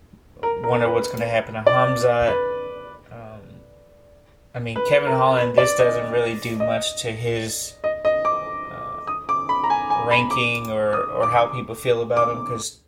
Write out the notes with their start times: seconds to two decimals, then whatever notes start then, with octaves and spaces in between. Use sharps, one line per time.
0.43 A#4
0.64 A#4
0.85 B4
1.67 D5
2.28 B4
4.76 B4
5.07 A#4
5.37 B4
5.58 D5
5.79 D#5
6.60 D#5
7.84 D#5
8.05 D#5
8.25 D6
9.07 D#6
9.29 D6
9.49 B5
9.64 A#5
9.70 G#5
9.90 G#5
10.11 B5
10.31 D6
10.93 D#6
11.23 D6
12.17 D6